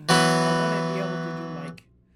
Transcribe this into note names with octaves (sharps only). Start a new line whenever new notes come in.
E3 F#3 B3 E4